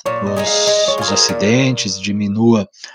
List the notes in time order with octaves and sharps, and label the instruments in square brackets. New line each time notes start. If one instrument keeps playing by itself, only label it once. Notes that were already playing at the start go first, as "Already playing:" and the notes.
[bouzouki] A#2 [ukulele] C#5
[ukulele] D#5
[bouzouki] G#3 D#4 G#4
[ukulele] F5
[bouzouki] G#3 [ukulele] D#5
[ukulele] C#5
[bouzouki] F4 G#4
[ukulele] A#4
[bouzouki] A#2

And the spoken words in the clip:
os, os acidentes, diminua